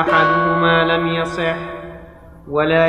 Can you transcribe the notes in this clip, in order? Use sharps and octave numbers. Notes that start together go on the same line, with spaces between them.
F4 D5 C#6 F#6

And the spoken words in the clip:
أحدهما لم يصح ولا